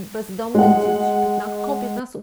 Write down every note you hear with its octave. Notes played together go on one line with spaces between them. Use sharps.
G#3 F#5